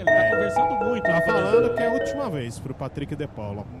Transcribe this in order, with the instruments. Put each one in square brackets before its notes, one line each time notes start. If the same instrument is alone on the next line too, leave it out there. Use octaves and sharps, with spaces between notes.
[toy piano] E5
B4
G#5
B4
E5
B4
A#4
E5
C#5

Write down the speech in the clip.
Ele tá É. conversando muito. Tá falando que é a né? última vez pro Patrick De Paula.